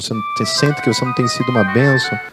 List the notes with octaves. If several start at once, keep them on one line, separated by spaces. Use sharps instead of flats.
D6
E5
C5
F#5
B5
D#6
D#5
C6
G5
F#4
A4
F#5